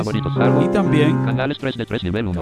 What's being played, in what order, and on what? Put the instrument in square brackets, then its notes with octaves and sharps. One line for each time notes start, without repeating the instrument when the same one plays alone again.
[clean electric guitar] C#3
[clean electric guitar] C3 [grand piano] G3 C4 F4 G#4
[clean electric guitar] C3